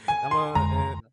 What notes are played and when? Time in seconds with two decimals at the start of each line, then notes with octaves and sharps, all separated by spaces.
0.08 G#5
0.31 C6
0.55 F2 D3 G#3 A#5